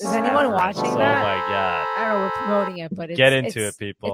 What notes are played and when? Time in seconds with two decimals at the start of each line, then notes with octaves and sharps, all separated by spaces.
0.04 A3 A#3 C#4
0.75 B2 D3 F3 G3 A3
1.15 A4 C5 G#5 A#5 B5